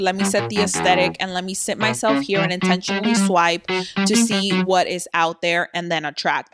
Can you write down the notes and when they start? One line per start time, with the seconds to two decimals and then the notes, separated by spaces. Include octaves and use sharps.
0.21 G2
0.39 A#2
0.57 F#2
0.75 E2
1.82 B2
2.09 C#3
2.36 E3
2.63 F#3
2.89 G3
3.05 A#3
3.16 G3
3.70 F#3
3.97 G3
4.14 A#3
4.32 G3
4.51 F#3